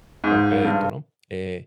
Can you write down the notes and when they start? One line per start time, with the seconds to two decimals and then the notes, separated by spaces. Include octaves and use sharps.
0.24 G#2 C#3 F3 G#3
0.65 G2